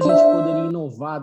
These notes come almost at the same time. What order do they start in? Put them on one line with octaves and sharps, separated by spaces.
C5 D4 E5